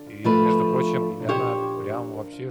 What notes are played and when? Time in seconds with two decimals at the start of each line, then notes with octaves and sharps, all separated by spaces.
0.24 F3 A3 B4
1.29 G4 C5 C#5